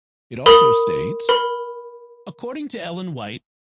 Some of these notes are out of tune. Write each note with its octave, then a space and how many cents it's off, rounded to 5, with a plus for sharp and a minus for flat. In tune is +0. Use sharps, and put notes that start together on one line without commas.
A#4 -10 B5 +0 D#6 +0
A#4 +30 B5 +0